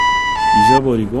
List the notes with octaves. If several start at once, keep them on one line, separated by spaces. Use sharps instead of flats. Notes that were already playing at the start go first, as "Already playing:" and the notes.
Already playing: B5
A5